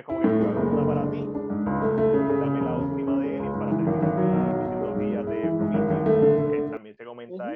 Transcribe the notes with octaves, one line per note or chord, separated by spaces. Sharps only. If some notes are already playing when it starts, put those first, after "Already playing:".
E4
A2
G#3
F#1
D3
G#3
D4
G#3
D4
G#2
C#2
A3
A3
C#3
C#3
C#3
E1
C#3
C#3
C#4
G#3
C#2
G#2
E3
G#1
G#1
F#3
B1
F#3
B1
G#3
G#2
G#3
E4
E3
G#2
G#1
G#1
A3
D3
D3